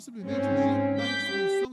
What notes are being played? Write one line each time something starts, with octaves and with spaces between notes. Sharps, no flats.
G#2 C4 C#4
D6 G6 B6
G4